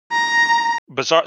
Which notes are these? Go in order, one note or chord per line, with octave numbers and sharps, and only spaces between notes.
A#5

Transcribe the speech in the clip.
bizarre.